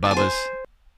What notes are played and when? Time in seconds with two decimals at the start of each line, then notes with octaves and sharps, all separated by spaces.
0.05 A5
0.11 G#5
0.17 C5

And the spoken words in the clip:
Bubba's,